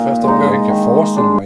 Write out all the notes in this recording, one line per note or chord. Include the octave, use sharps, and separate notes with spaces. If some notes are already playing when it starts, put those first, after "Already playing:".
Already playing: A#2 D#4
G#3 D#4
D#3
G#3 D4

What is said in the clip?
første omgang? Jeg kan forestille mig,